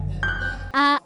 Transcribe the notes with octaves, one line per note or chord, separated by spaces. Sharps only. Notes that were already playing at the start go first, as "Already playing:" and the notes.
Already playing: F#1 F2 D3
G6
F#6